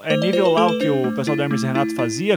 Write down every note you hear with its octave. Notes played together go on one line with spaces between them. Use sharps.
A3 C5
D5
F4 C5
B4
A3 A4
B4
D4 C5
A3
E4
A3
E4
E4